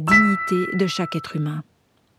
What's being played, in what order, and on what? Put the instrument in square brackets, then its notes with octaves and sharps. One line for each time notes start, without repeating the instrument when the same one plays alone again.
[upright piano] E6 B6